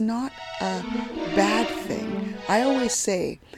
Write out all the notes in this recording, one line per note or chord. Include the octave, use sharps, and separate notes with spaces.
E5 F#5 A#5
A3 B3 A4 A#4
D#4 E4 F#4 D5 F5 A#5
G3 A3
B4 D#5 F#5 G#5 A#5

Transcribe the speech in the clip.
not a bad thing. I always say